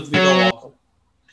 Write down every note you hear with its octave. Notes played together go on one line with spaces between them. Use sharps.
F#3